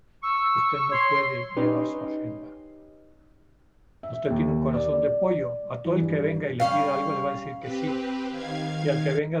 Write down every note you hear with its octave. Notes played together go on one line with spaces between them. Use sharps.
C#6 E6
C#5 C6
C#4 D#4 G4 B4
E5
D#2
D5
E3
G2
G3 B3 C#4 F5
C4 G4 B4
D#3 F5 G#6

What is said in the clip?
Usted no puede llevar su agenda. Usted tiene un corazón de pollo. A todo el que venga y le pida algo le va a decir que sí. Y al que venga